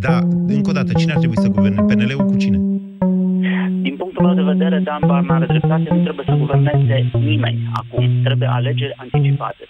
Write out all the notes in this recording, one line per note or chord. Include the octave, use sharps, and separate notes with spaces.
E3
F3
G#3
G3
F#3
F3
E3
E3
G3
G3
G#3
G3
F#3
F3
F#3
E3
F3
E3
D#3
D#3
E3
F3
C#3
D3
C#3
C#3
A#2
B2
A#2
A2
A#2
B2
D3
C#3